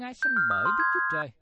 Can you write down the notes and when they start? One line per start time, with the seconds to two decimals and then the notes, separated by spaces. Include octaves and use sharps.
0.22 G6
0.37 F6
0.51 D#6
0.66 C6
0.80 G#6